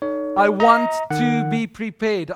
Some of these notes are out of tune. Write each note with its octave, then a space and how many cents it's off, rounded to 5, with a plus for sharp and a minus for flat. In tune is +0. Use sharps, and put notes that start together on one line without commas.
D#4 -20 A4 +0 C#5 +25
D#5 +35 A#5 +0
D#3 -25 F#5 +0